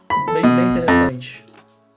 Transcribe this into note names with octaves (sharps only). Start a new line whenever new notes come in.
B5
A4
B2
F2